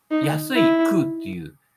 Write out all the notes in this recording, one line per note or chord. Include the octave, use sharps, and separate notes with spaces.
D#4
E4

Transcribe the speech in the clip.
安い食うっていう、